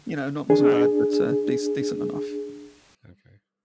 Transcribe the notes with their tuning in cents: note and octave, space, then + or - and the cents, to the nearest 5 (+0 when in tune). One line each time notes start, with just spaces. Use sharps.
D4 +0 G#4 +0